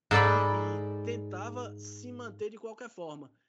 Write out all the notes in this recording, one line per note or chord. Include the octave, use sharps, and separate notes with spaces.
G#2 A4 D5 B5